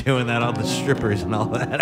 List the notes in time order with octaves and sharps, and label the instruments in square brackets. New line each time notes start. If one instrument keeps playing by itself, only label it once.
[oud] D3
C#3
[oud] C3 [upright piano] D#3
[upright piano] F#3
[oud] B2
[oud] A2 [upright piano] F#3
[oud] A#2
[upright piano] F#3
F#2
D#3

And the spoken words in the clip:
doing that on the strippers and all that